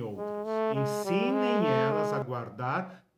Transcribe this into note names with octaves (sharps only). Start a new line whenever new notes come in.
G#3
A3
G#3
G3
G#3
A3
G#3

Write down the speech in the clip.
outros. Ensinem elas a guardar